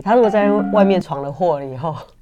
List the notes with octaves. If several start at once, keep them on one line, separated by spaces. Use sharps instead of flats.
G3 G5
C#4
G3
G3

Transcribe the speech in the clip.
它如果在外面闯了祸了以后。